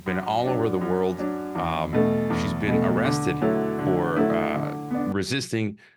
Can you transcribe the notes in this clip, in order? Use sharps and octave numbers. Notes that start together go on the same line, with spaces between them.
F#2
F#3 D4
F#2
F#3 D4
E2
B2 A3
E2
B2 A3
D3
F#3 A3 E4
D3
F#3 A3 E4
D3
B3 D4